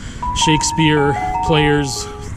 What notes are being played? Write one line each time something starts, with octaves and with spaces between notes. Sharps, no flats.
D#4 B5
A#5
D#4
A#5
D#4
A#5
G#4 G#5
F#5
D#4
A#5
G#4
G#5
G#4
G#4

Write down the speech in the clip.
shakespeare players